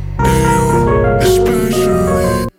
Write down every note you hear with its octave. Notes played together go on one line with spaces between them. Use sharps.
C2 A#4
C2
A#4
C2
A#2 A#4
G#3 C#5
C2 F5
F#3
A#3
C3
F#3 D#5
F2 D#5
A#3 C#5
A#2 C5